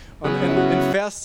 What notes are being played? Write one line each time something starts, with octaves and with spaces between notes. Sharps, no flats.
C#3 F#3 B3 G#4
C#4
E4
F#4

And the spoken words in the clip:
Und in, in Vers